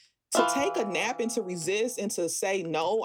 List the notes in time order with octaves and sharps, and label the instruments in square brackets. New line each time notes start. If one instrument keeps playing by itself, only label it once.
[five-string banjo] E3 F4 E5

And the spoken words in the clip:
To take a nap and to resist and to say, no,